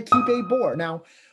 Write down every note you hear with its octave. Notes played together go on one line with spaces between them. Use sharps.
D#6